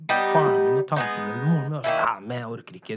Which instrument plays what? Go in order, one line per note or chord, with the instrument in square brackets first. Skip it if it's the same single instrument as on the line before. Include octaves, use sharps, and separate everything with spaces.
[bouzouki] G3 B3 D#4 G4
G#3 B3 D#4
D#3 A#3 C#4 E4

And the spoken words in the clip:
Faren min og tanten min. Moren min var sånn ah, men jeg orker ikke.